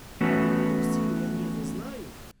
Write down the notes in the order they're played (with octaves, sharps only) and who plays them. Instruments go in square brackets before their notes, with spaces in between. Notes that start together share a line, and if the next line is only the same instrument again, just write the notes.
[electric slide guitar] E3 A3 B3 C#4 F#4